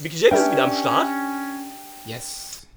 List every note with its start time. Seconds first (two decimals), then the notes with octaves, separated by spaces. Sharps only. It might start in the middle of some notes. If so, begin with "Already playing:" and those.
0.31 C#4 D4 G4 B4 E5 G5